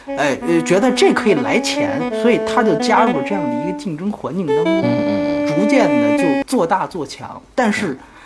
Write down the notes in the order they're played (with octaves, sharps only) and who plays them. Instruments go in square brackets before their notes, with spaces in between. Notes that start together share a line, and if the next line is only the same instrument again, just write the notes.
[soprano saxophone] C#4
B3
A3
B3
C#4
D4
C#4
B3
A3
B3
B3
B3
C#4
D4
A4
E4
D4
C#4